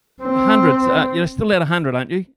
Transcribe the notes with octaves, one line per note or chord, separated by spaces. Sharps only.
C4